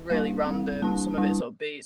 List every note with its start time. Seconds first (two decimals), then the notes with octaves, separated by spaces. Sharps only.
0.10 G3 A#3 D4 F5
0.46 G3 C4
0.82 G3 A#3 D4 A5
1.18 G3 D4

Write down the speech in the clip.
really random. Some of it's upbeat.